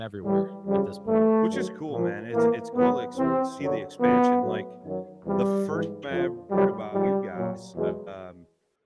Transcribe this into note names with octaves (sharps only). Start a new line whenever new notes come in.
A2 E3 G3
F2 C#3 F3 G3
G2 E3 A3
G2 D#3 F#3
A#2 F3
A2 E3 A#3
G#2 D#3 F#3 B3
E2 C3 E3 C4
F#2 D3 F#3
F#2 D3 F3 B3
A2 F#3
F#2 D#3 F#3
E2 C3 F3 G3
G#2 E3
F2 D3 F3
F2 C3 D#3 F#3 G3
G#2 F3 G3
A#2 F#3
E2 B2 F#3 G#3